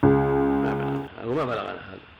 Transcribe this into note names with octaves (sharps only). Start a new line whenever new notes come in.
C#2